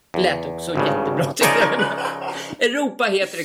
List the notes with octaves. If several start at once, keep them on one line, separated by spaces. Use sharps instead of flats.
E2
G#1 G2 C#3
C#3 F3 D#4 A#4 D5 G#5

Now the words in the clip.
Det lät också jättebra tyckte jag. Europa heter det.